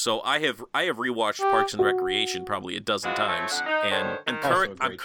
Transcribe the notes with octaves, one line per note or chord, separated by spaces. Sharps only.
G4
F#4
E3 G#3 C4 F4 F#4
F3 A3 C4 C#5 E5
F2 D3 F#5
D#4
D3 D#3 G3 C5 C#5
D#3